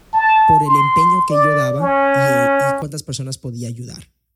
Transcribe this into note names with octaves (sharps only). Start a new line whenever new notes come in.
A5
C6
D5
C#4